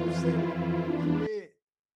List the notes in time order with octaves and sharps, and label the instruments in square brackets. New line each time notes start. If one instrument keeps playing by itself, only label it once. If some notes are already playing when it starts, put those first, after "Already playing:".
Already playing: [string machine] F2 E3 F4
E4
E2 E3 D4